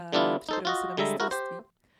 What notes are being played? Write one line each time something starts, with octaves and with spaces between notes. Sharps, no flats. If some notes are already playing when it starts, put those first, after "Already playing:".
D3 G3 B3 D4 E4 F4
D#4 A4 C5
F4 F#4 D#5
D3 G3 G#3 E5 A#5
E4 F#4 A#4
G4 C5